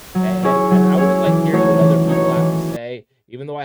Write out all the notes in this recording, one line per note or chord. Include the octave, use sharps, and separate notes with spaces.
F#3
C#4 E4 G#4 C#5
F#3
C#4 E4 G#4 C#5
E3
A3 D#4 F#4 C#5
E3
A3 D#4 F#4 C#5
E3